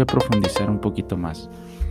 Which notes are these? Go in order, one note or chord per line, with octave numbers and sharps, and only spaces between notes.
G#4
C5
C5
C#5
C5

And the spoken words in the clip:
a profundizar un poquito más.